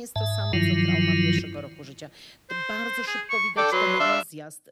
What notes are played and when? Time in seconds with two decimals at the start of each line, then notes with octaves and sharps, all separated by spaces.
0.16 G#2 E5 A5
0.53 G2 D#3 F3 F#3 E4 F4
2.50 C5
3.07 G#4
3.30 C#6
3.57 A4 D5 G5 D6
3.72 F#3 B4 C6
4.00 D4 E5 F5